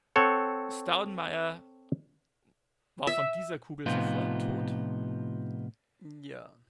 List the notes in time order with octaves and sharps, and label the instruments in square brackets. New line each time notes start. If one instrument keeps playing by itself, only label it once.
[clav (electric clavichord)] C4 A4 C#5 F#5
[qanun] E5
[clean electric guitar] A2 C3 F3 B3 D#4 F4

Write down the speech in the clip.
Staudenmeier war von dieser Kugel sofort tot. Ja.